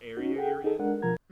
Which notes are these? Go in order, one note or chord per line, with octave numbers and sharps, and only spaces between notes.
C#4 D#4 F#4
G#4 A4 F#5 G5
D#4 G#4 A4
G#3 D4 A#4 F#5
B2 F3 A#4 A#5 G#6